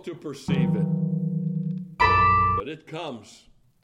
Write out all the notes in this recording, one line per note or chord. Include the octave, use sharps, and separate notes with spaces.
D#3 E3 F#3
A#1 F#2 A4 B5 D6